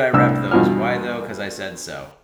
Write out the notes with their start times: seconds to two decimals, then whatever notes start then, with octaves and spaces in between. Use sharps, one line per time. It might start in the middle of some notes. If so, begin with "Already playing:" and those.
0.13 C2 A2 D4 E6
0.51 E2 G2 B2 F3 F#5 F6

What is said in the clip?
I rep those. Why though? Because I said so.